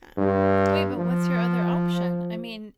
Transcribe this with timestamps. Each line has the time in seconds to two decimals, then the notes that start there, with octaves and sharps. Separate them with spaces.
0.18 G2
0.98 F3